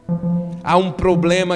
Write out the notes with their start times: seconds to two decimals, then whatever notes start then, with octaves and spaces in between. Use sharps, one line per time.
0.09 F3
0.23 F3
1.12 F3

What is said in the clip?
Há um problema